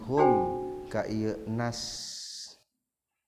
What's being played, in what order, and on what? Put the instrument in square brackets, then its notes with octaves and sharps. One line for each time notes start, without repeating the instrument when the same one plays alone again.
[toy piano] D4 F#4 G#4 C5 G5 G#5